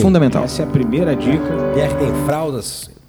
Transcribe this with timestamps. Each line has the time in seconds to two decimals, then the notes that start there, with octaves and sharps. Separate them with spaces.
0.19 D2 G4
0.45 D3 G3 B3
0.70 D2
0.96 D3 G3 B3
1.09 G4
1.21 D2 A4
1.38 C#5
1.47 D3 G3 B3 B4
1.55 C#5
1.72 D2 C#5
1.98 D3 G3 B3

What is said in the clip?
fundamental. Essa é a primeira dica. Pierre tem fraldas